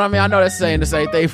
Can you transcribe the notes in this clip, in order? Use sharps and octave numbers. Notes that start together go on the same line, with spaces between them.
G2
F#5
A#6
G#2
C#2
C#6
D#5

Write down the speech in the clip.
i mean i know that's saying the same thing